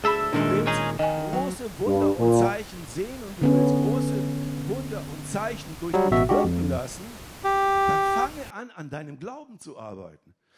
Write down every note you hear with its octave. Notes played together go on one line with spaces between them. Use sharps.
D2 G#4 A4 E5 B5
A#2 D#3 G#3 D4
C#4 D#4 G#4
D#3 D#5 G#5
F#3
G2
A#2
D3 B3 C#4
F#3 G3 F#4
A1 B2 F#4 E5
G#3 D4 F#4 G4
F2
G4